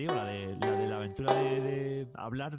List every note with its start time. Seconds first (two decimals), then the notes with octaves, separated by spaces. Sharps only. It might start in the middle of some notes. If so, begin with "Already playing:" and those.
0.09 F#4
0.62 G3
1.28 G3 E4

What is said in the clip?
digo, la de la, de la aventura de, de hablar